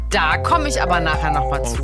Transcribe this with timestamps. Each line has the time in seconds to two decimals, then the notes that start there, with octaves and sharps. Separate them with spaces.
0.21 C3 G5
0.48 D#5
0.75 D5
0.87 F5
1.01 D5
1.14 G#5
1.28 C3 G5